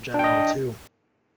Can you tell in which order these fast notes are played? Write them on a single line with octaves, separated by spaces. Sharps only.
D4 G5 D#5